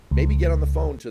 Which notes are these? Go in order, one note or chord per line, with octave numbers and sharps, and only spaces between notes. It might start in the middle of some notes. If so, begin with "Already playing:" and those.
C#2